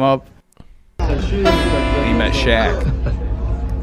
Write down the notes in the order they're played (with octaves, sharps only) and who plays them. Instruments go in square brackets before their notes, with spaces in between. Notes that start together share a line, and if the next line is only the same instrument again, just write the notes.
[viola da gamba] C4 D4 F4 [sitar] E4